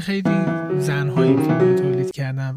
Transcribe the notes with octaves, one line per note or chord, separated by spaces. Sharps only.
E3
E3
F#3
C3
C#3
D#3
E3
F#3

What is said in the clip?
خیلی زنها این فیلم رو تولید کردن.